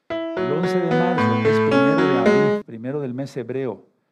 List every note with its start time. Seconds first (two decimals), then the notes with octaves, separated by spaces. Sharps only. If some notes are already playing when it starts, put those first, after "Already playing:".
0.10 E4
0.37 F#3
0.63 F#3
0.91 B3
1.18 A2
1.45 A3
1.71 C#4
1.98 F#3
2.26 G#3